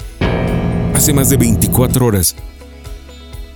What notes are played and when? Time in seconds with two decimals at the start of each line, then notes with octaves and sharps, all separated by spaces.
0.21 E1 A#1 F#2 A#2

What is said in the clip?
hace más de 24 horas